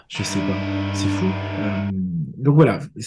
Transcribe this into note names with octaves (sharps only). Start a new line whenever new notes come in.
G2 D#3 D4 E4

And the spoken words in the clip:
Je sais pas. C'est fou. Euh, donc voilà,